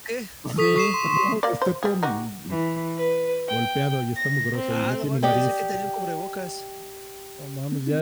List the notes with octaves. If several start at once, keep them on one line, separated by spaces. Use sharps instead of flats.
A4 C#6 D#6 B6
C#6 C7 E7
C6
A#3 D5
C5
G3 G#4
D#4 F#4 G4
E3
B4
G5
A#6
C4
G4 D5 D#5 G5